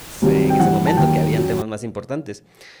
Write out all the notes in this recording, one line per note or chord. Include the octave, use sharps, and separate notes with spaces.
C2 C3 D#3 F#3
G5
G2 E3 F#5
A5
D#2 D#3 F#3 G5
F#2 F#3